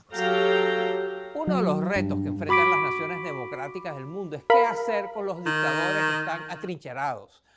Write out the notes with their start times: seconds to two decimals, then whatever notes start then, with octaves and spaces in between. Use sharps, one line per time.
0.14 F#3 G4 A4 F5 G5 A#5
1.47 F#3
1.96 G2
2.49 F#4 B5 D6 B6 D7
4.50 A#4 F5 B5
5.46 D#3